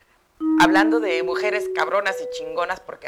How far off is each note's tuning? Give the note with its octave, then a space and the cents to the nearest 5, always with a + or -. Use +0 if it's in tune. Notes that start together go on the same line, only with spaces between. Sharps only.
D#4 +25
F#4 +20
B4 +10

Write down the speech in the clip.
Hablando de mujeres cabronas y chingonas, porque